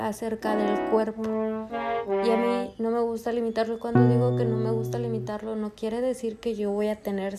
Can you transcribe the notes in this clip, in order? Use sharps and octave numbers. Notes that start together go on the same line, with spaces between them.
F#3 B3 C#4 D#4 E4 F#4
A3
C#3 A#3
G3
B2 F#4